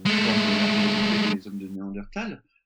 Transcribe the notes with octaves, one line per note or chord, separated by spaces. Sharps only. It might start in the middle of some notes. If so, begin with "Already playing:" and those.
G#3 A3